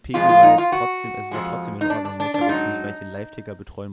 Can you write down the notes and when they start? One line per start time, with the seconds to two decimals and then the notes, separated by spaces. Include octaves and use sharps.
0.14 F2 F3 G#3 F4
0.29 F4
0.43 D#4
0.58 F4
0.72 F#4
1.31 F2 F3 G#3
1.81 D#4
1.90 D4
2.05 D4
2.20 D4
2.34 D4
2.41 F4
2.49 G#2 F#3 D#4